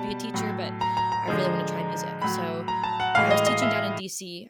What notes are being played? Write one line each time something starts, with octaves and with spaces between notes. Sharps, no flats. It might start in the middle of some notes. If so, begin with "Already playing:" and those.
Already playing: B2 G3 A5
A2 F#3
A#5
A#5
A#5
D3 F3 G#3
A2 F#3 B5
A#5
A5
F#5
A2 E3 G#3 F5
D#5
D#5
E5